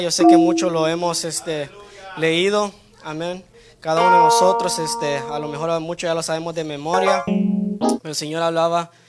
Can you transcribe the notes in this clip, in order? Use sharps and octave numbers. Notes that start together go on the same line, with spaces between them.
E4 F5
A#3 A#4
A#4 C#5 F#5 G#5
C#5 F5 G#5 C6 D6
F#3 G#3
A#3 C4 D#4 E4 G4 G#4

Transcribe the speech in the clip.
Yo sé que muchos lo hemos este, leído. Amén. Cada uno de nosotros, este, a lo mejor muchos ya lo sabemos de memoria. El Señor hablaba